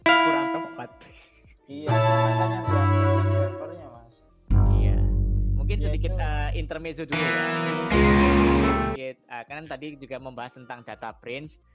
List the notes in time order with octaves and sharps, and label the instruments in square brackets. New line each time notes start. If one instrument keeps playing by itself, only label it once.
[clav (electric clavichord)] E4 F5
[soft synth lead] A#2 [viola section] E4 C#5 A5
[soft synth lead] G2 [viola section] E4 F#4 C#5
[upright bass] G1 F#2
[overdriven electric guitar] E3 [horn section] F#3 A#3 B3
[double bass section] C#2 [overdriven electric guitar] B2 G#3 [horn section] F4
[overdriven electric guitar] A#2 C#3
[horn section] E3 A3 G4